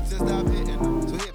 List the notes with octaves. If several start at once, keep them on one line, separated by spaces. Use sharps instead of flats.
G2 D3 F3 A#3 F4
D2 C3 E3 E4
D#4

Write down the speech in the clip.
to stop hitting them. So hit